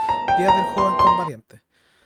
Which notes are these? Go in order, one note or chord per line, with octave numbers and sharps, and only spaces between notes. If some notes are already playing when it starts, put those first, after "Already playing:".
Already playing: A5
A#5
G5
A#5
C6
C6
A#5